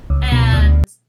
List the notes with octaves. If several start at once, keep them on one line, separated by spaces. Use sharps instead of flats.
C#2
B2
D2